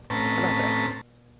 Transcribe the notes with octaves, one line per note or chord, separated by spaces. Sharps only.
A2 C4 C#4 B4 A5 A#5